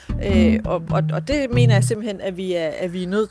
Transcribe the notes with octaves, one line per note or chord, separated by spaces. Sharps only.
D#1 D4
E2 A3
E3
D#3
D4
B2 D#3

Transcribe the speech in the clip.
Øh, og, og, og det mener jeg simpelthen, at vi, er, at vi er nødt